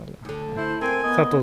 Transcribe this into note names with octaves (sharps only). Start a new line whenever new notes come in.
D2 D3
E4 C5
A#3 C4 G#5
B3 D#5